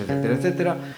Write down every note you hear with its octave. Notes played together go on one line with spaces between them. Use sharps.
C#3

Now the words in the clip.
etcétera, etcétera,